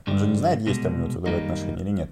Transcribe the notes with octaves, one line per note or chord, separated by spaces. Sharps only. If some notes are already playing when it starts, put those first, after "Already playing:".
G2 D3 G3
C2 B2 G#3
F#2 D#3 G3 A#3 D#4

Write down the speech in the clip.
Он же не знает, есть там у него трудовые отношения или нет.